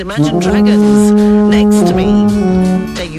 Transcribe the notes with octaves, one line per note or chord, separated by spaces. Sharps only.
D3
D#3
F3
F#3
G#3
F3
F#3
G#3
G#3
F#3